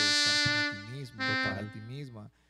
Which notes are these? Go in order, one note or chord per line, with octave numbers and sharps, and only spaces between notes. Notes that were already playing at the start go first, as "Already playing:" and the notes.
Already playing: D4
C4